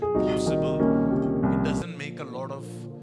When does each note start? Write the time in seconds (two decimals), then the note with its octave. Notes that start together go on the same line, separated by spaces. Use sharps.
0.02 G#4
0.14 C2 D#4 F#4
0.46 D#3
0.80 C2 A#3 C#4
1.11 C3
1.43 C2